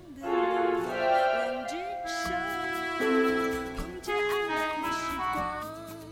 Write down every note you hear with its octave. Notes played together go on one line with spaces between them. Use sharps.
F4 F#4 G#4 A4
C5 D5 E5 G5 F6
F5
E4
C4 A4
G#4
D#4
E4
F#4